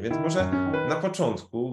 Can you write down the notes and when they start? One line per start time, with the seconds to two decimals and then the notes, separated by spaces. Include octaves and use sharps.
0.10 D#3 E4
0.39 F#2
0.52 C#4
0.66 D#3
0.74 B4